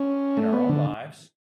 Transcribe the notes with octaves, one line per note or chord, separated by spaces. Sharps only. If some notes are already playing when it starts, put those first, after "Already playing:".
Already playing: C#4
A3
B3
D3